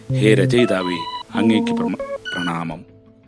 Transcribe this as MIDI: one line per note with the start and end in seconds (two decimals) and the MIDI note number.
0.10 0.53 48
0.58 0.77 76
0.81 1.21 83
1.35 1.88 58
2.00 2.16 73
2.25 2.48 90